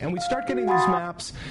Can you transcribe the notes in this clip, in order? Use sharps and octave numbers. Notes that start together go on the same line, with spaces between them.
F5 F6
F#4
F#5 G#5 B5 C6 D#6 A6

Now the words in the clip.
And we start getting these maps